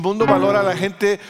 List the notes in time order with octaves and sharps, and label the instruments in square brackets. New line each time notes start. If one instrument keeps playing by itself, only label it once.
[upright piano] C#3
[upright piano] B2 [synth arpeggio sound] C#4